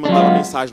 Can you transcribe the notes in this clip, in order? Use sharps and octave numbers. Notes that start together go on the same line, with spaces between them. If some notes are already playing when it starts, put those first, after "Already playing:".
F#3 G#3 B3 D4 F4